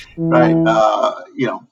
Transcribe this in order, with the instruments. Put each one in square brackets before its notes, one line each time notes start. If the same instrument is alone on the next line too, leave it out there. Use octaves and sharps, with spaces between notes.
[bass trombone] E3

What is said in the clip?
right. Uh, you know.